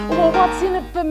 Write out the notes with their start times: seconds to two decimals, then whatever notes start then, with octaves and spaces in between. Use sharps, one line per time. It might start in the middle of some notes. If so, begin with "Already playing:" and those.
Already playing: G#3
0.12 D#3 C5
0.34 D#2 A#4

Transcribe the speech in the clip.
or well, what's in it for